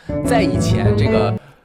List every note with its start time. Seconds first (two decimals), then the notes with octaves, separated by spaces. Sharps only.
0.09 D3 D4
0.24 E3 C#4
0.39 D3 F#3
0.54 A2 E3
0.69 A2 F#3
0.85 A2 G#3
1.00 A2
1.05 A3
1.15 F#3